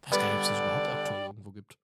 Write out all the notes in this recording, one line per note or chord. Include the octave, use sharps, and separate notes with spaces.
D3 G3 B3 D5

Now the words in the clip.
weiß gar nicht, ob es das überhaupt aktuell irgendwo gibt.